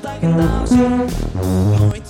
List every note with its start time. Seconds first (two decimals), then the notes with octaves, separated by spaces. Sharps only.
0.23 E3
0.47 A1
0.71 B3
1.12 D#1
1.35 F#2
1.65 G#2